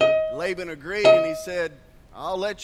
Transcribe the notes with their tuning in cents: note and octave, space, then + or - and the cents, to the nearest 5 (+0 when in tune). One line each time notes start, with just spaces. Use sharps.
D#5 +25
D#5 +35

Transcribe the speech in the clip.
And Laban agreed and he said, I'll let